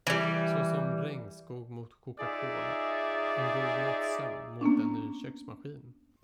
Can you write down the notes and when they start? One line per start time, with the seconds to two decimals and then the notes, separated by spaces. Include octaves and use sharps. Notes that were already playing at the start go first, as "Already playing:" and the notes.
0.07 E3 G3
2.19 D#4 F4 G#4 D5 E5
4.61 A#3 B3 C#4 D4